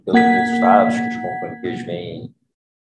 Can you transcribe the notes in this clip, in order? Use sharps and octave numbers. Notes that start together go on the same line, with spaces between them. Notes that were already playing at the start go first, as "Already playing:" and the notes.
A#3 F#5 G#6 B6